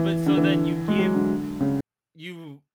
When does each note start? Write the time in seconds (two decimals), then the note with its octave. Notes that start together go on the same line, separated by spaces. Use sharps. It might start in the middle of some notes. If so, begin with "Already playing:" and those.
Already playing: E3
0.26 D3
0.37 E3
0.88 G#3
0.98 F#3
1.14 D3
1.60 C#3